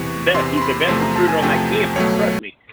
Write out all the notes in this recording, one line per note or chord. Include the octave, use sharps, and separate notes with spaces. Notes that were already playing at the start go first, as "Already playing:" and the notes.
Already playing: E2 C3 E3 C#6
E2 C3 E3 C6
C6
B5
E2 C3 F3 A3 C6
A#5
A5
G#5
E2 C3 F3 A3 G5
C#2 B2 F#3 A3 C#5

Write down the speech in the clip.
best. He's the best recruiter on that campus. Trust me.